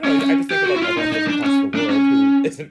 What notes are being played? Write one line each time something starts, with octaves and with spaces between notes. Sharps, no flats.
C#4
C#4
G4
F#4
E4
F4
D#4
D#4
D4
C#4
D4
C#4